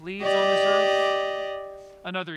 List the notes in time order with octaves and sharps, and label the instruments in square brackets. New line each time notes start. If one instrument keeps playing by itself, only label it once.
[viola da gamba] G4 D5 D#5